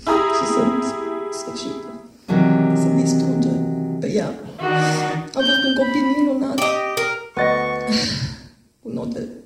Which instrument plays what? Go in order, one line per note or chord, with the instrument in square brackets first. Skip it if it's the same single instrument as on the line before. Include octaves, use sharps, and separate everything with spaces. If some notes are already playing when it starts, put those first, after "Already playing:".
[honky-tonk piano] E4 G4 G#4 A#5 D#6
[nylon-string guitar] C3 D#3 E3 F#3 G3 C#4
[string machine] D#3 D4 D#4 [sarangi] F#4
[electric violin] G6
B5
[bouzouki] G4 D#5
A#4
[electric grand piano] D2 A6 A#6 [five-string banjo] B3 D#5 [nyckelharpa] C#6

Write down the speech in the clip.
și sunt sfârșită. Se distruge pe ea. Am fost un copil minunat, cu note